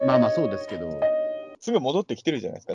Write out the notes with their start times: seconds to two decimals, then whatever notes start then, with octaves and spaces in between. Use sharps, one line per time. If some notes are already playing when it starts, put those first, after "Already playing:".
Already playing: C#5 D#5
0.12 D#5
1.02 D#5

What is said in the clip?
まあまあそうですけど、すぐ戻ってきてるじゃないですか。